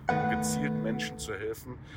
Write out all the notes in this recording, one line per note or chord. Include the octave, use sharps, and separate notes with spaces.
D#3 A3 B3 F#5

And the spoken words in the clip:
um gezielt Menschen zu helfen,